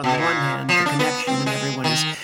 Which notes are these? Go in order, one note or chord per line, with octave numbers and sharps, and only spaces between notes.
B2
A#2
F3
D4
B3
C4
G#3
D#3